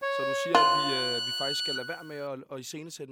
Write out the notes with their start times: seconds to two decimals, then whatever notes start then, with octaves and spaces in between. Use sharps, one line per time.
0.02 C#5
0.55 F4 F#6